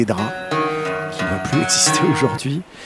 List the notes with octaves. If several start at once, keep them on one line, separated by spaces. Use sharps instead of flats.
F#3
D#3
F#2
F#2
F#3
D#3